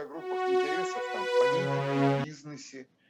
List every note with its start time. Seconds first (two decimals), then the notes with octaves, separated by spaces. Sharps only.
0.13 F#4
0.88 B4
1.44 C#3